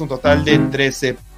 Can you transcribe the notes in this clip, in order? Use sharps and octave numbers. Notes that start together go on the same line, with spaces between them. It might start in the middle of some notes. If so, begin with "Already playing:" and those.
F2
C3 D#3 G#3